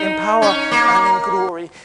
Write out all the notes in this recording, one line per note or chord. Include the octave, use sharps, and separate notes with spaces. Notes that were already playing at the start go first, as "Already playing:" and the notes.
Already playing: D#4
C#4
A#3